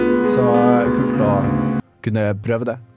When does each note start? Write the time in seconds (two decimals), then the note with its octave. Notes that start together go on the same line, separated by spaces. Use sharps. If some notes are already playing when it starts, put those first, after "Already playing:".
Already playing: D2 G#3 B3 D4 F4
0.24 G#3
0.54 B3
0.84 D2
1.13 C#3
1.44 D2